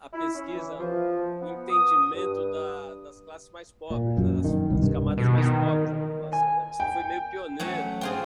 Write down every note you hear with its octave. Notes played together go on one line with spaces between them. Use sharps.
E4
C#4
E3
F3
B3
D#6
G2
A#2
F#2
D#3
C2
G2
B2
D#3
G#5
G5
F#3 A3 C#4
C4 F4 G#4